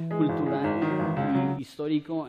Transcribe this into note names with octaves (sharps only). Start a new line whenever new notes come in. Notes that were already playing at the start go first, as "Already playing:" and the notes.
Already playing: E3
G#3
G#1
G#3
C#3
G#1 D#3
D#3 E3
F#3
G#1 E3
C#2 C#3
C#3 F#3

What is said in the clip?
cultural y histórico.